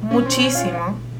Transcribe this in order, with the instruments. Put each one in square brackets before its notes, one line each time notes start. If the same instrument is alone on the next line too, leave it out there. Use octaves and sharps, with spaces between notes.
[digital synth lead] C#4
C4
C#4
F4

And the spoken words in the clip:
muchísimo